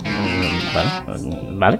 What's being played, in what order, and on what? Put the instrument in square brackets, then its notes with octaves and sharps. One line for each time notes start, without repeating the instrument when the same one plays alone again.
[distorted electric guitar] G#2
A#2
C3
D#3
F3
D#3
F#3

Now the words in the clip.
Eh, bueno, vale.